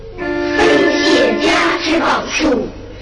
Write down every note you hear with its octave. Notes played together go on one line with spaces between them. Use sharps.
D4 F4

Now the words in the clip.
非谢家之宝树，